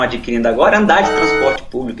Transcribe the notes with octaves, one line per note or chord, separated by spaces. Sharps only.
D#4 A4 D#5 F#5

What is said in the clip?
adquirindo agora, andar de transporte público.